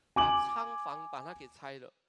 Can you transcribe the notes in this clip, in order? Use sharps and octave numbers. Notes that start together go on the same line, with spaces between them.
G#5 D6 F#7